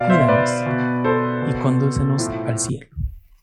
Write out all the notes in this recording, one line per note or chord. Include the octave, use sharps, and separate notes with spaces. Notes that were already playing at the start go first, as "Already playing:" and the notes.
Already playing: B2 D5 F5
C5 E5
B4 D5
B2
A4 C5
B2
A2 F3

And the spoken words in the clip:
cuídanos y condúcenos al cielo.